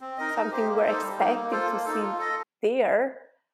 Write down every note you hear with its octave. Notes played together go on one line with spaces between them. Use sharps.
C4
D#4 A#4 D#5
D#4
G4 C5
A#3
D#4 A4 C5
G3
A#3 D#4
A#3
F4 A4 C5
A#3
D#4 A4
F4
A4 D#5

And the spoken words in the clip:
something we were expecting to see there,